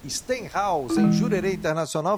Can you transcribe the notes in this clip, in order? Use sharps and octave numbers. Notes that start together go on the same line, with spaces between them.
E4
G#3
E3